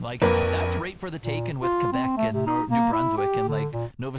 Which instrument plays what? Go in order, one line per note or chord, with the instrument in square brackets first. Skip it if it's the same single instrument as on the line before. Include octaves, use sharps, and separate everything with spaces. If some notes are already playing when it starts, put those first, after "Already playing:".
[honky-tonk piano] A#1 A#3 B4 [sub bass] F2
[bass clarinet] A#2
F4
C4
A3
C3
D#4
A#3
E4
G4
D3
A#2